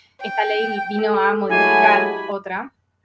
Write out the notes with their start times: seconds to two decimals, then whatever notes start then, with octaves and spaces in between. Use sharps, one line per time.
0.21 G5
0.99 A4
1.49 F#3 G#3 A3 E4 F#4 G4 G#5 B5